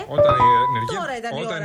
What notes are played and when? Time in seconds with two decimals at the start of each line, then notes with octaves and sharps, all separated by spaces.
0.18 D5
0.29 D#6
0.40 B5